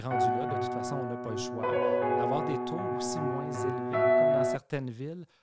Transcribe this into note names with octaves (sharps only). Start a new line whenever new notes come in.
B2 F#5
B2
B2
B2
B2 B4
C#5
B4
B2 G#4
B2
B2
B2
B2
B2 E5
B2